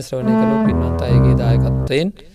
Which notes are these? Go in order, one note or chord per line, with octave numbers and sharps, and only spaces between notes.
A3
E2
C2
C2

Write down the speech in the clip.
ශ්‍රවණය කළෝ පින්වන්ත අයගේ දායකත්වයෙන්.